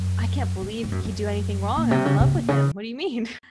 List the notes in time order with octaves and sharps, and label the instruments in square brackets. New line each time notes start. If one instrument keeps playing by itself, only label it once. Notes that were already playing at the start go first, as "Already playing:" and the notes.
Already playing: [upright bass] F#2
G#2
G#2
F#2
F#2
A#2
C3
C#3
C3
A#2
C#3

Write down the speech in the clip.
"I can't believe he'd do anything wrong. I'm in love with him. What do you mean?"